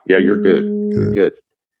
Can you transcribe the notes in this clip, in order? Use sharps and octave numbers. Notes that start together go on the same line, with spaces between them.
G#3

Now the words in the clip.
yeah, you're good, Good. good.